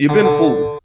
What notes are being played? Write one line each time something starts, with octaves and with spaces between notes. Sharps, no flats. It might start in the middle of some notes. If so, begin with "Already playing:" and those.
D3
D3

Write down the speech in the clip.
You've been fooled.